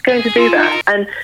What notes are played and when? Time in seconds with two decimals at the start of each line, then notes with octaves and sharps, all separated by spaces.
0.09 G#4
0.36 F4 A4
0.54 D#4
0.63 A#4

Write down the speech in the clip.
going to do that. And